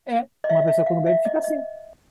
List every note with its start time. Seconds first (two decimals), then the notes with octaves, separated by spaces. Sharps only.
0.44 D#5
0.49 E5
0.68 E5
0.86 F5
1.06 E5
1.25 D#5
1.44 D#5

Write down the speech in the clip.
é. Uma pessoa quando bebe fica assim.